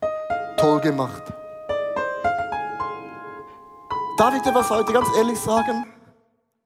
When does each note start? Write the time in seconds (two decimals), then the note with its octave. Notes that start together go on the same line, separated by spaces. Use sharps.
0.02 D#5
0.30 F5
0.58 D#5
1.69 D5
1.96 C5
2.24 F5
2.38 F5
2.52 G#5
2.80 C6
3.90 B5
4.18 G#5
4.46 G5
4.60 D6
4.73 D6
4.88 D6
5.01 B5
5.57 G#5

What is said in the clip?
Toll gemacht. Darf ich dir was heute ganz ehrlich sagen?